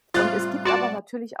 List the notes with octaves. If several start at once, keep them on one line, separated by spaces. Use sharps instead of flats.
A2 C3 G3 F4 F#6 A6
F#4 D5 A5 C6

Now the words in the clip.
Und es gibt aber natürlich